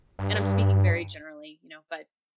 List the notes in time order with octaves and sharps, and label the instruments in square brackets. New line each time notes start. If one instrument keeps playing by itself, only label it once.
[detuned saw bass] G2